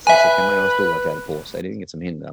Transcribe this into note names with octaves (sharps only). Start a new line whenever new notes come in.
B4 E5 G#5